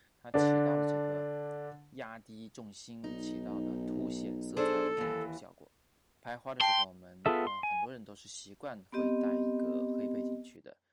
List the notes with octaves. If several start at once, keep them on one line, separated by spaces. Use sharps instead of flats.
D3 D4
B1 D#4
D4 G#4 A4 C5
D#2 E3
G5 A5 C6
B3 F4 G#4 A4 E5
C6
G#5
B3 C4 G4 D#5